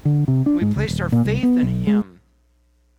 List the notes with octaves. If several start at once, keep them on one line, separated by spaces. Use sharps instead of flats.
D3
C3
D4
G#2
C#2
D#1
A#2
C2
B3
B1
G#3